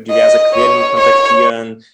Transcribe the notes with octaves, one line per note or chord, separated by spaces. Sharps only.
D#5
C#5
C#5